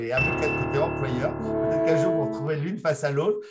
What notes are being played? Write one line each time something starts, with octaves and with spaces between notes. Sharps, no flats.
D1 E7
A3 E4